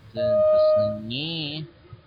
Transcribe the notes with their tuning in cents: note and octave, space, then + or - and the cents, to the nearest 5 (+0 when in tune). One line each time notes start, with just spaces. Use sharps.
D#5 -10